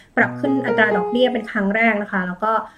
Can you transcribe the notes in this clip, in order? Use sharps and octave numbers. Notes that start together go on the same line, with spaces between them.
B2
G#4
A#4
G#4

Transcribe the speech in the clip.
ปรับขึ้นอัตราดอกเบี้ยเป็นครั้งแรกนะคะ แล้วก็